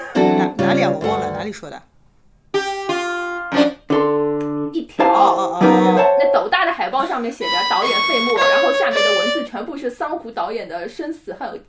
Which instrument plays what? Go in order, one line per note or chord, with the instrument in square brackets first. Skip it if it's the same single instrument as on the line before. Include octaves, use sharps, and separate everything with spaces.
[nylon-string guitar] E3 F#3 C4 D4 F#4 A4
C#3 G3 F4
D2 G2 A4 F#5
[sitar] G4
F4
F#2 F3 D4
[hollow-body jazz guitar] D3 A4 C6
E4 G4 C5 F5 A5
F#3 G3 B3 D#4 G4 A#4
C5 C#5 E5 F#5 A5
[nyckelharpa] B5
C#6
C#5
D5